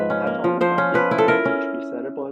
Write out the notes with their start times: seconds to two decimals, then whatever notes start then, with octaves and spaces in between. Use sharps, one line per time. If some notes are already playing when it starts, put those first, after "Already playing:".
Already playing: G#2 F3 B4
0.10 C#4
0.27 A#3
0.44 F3
0.61 F3 C5
0.78 C#4
0.94 F3 B4
1.11 E4
1.18 A4
1.28 E4 A#4
1.45 C#4